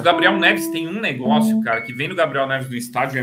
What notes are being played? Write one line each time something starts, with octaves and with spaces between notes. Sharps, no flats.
E4
A3
C#7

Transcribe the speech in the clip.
o Gabriel Neves tem um negócio, cara, que vem do Gabriel Neves do estádio é